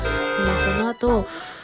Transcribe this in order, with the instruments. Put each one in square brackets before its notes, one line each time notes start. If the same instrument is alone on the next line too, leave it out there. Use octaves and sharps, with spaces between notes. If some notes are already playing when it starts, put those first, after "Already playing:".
[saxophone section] D3 G#4 A#4 C5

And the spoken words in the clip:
でその後